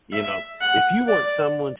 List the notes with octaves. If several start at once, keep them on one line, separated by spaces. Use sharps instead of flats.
E5
F#5
D5